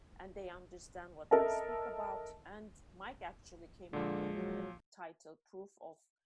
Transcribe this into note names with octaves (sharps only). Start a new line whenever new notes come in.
A4 A#4 D#5 E5 A5
A#2 D3 F3 G#3
F#3